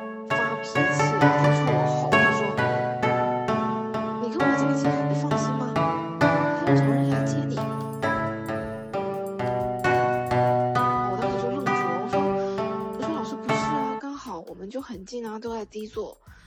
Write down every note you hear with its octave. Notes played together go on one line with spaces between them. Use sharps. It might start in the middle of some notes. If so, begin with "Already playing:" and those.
Already playing: A3 C#5
A3 C#5
D3 C#5
A4
D3 B4
D5
B2
A3 C#5
B2 B4
B2 A4
A3
A3
D3 C#4
D3
A3
E3
E3 D4
C#3
A2
A3
A2 E4
A2
G3
B2
B2 F#4
B2
B3
G3
B3 G4
G3
A3
A3
A3 A4